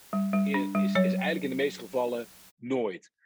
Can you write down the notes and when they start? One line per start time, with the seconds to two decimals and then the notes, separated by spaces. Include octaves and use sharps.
0.13 G3
0.34 G3
0.54 D4
0.75 G3
0.95 F#3 C#5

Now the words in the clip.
is, is eigenlijk in de meeste gevallen nooit.